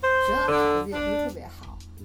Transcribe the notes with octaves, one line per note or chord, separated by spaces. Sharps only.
C5
D3
D4